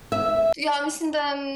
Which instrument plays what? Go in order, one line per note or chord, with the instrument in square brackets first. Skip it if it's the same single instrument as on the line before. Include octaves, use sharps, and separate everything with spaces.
[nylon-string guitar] E5